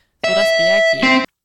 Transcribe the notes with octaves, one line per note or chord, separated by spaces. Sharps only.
E5
C4